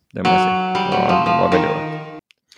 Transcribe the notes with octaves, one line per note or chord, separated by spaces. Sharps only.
F#3
G3
F#3
F3
F3
D#3